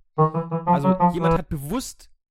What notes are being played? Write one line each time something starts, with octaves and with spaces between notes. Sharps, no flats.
D#3
E3
E3
F3
F#3
F3
E3